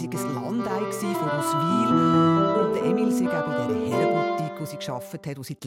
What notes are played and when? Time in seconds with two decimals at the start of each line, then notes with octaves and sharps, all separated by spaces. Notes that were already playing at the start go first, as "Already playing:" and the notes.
Already playing: B2
0.13 G3
0.58 G3
0.69 A3
0.80 G3
1.02 F4
1.14 E4
1.26 D4
1.38 E4
1.69 B2
1.91 E3
2.13 E3
2.36 G3
2.58 A3
2.81 B3
3.03 B3
3.25 B3 D4
3.47 B3 D4
3.69 A3
3.91 G3 F4
4.14 F4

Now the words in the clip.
sei ein Landei von Ruswil. Und der Emil sei eben in dieser Herrenboutique, wo sie geschafft hat, wo sie die